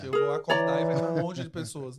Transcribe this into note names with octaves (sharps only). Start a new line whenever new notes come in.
G#4 A#4
E3 C#5 D5 A#5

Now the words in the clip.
que eu vou acordar e vai ter um monte de pessoas.